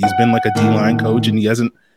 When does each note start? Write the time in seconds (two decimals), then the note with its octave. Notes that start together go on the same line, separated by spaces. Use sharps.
0.03 F#5
0.55 A2 D#3 A#3